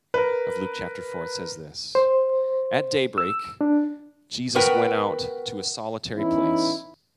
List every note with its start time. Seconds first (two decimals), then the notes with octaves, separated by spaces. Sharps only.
0.14 A#4 B4
1.95 C5
3.18 E6
3.61 D4
4.55 B3 F#4 A#4 B4 G5
6.15 E3 B3 C#4 D#4 E4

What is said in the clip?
of Luke chapter 4. It says this At daybreak, Jesus went out to a solitary place,